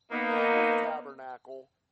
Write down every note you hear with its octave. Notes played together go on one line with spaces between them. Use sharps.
A#3 B3 D#4